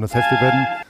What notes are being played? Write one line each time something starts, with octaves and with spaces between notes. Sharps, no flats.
F5 G#5 A5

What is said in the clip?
Das heißt, wir werden